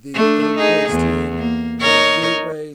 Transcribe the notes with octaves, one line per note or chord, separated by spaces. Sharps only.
A3 D4
D#4 G#4
E2
A#3
D#4 A#4 C#5